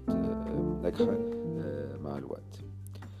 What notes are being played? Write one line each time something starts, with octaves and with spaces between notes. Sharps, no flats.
F2 A3 A4
D3 F3
A2 A#3 A#4
E3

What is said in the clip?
آه، ناجحة آه، مع الوقت.